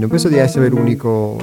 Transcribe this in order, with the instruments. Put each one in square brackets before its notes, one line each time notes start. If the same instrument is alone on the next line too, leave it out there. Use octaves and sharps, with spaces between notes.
[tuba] E3 [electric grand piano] A#3
[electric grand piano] E4 A#4 E5
[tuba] C#3 [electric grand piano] A#3
[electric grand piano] E4 A#4 E5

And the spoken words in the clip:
non penso di essere l'unico,